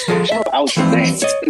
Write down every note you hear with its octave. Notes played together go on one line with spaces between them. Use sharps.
F3 G#4 A4
E5
E3 F3 C4
C#5 D#5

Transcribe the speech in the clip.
Shout out to Manny.